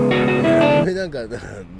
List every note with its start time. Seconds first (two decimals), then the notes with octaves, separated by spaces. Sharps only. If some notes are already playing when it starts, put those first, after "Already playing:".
Already playing: C#3 G#3 B3
0.11 F#4
0.28 F#4
0.44 E4
0.61 D4